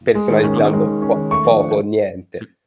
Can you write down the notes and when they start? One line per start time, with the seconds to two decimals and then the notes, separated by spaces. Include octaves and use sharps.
0.15 G#3
0.30 D#3
0.44 C#4
0.58 D#3
0.73 G#3
0.88 D#3
1.02 C#4
1.16 D#3
1.31 A3 C#6
1.45 F3
1.60 D4